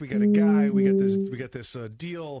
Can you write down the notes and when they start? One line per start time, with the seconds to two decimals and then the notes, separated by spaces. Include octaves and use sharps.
0.13 G#3
0.70 G3